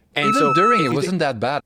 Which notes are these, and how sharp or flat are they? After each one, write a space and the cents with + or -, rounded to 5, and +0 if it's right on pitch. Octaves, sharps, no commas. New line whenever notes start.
E6 -15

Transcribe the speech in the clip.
And Even so during it wasn't that bad.